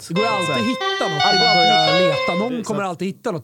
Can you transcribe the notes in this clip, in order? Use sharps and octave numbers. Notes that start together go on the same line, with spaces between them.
C5
G4
F#5
C#5
C5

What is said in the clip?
Det går ju Så alltid att hitta hitta något Ja, går man börjar hitta. leta. Någon kommer alltid hitta något.